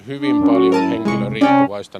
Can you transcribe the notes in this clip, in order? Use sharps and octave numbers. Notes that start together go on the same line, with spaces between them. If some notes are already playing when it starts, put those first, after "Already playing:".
D4
F#2
F#4
E4 A#4 A5 D#7
F1 G#3 C#6
C3 C#4 D5 G5